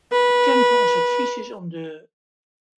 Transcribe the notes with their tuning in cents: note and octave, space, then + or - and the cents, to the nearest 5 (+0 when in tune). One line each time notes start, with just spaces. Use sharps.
B4 -20